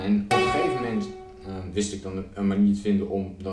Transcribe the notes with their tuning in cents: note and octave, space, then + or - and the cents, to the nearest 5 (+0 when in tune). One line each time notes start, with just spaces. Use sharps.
F#4 +20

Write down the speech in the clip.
En op een gegeven moment uh, wist ik dan een manier te vinden om dan